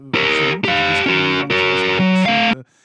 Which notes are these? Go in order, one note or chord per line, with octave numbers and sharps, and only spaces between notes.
G4 A#4
G4 F5
C#4 F#4
F#4 A#4
F#3
A3 F5